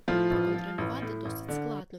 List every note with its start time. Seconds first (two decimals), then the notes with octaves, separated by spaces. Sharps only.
0.08 A2 F3 F4
0.31 A1
0.55 F3
0.78 A1
1.02 A2
1.25 A1
1.48 D3